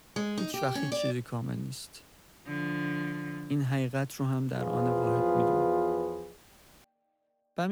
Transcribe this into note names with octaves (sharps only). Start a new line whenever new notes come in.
G#3
D#4
G4
C#4
D5
D3 F3
E2 F3 F4 G#4 B4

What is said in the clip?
هیچ وقت هیچ چیزی کامل نیست. این حقیقت رو هم در آن واحد می‌دونی. و